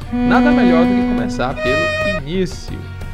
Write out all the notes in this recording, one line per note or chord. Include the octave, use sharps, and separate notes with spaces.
B3
D#5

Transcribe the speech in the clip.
nada melhor do que começar pelo início,